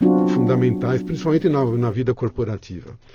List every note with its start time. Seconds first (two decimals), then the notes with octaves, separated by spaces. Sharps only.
0.01 F#3 B3 C4 D4 F4 F#4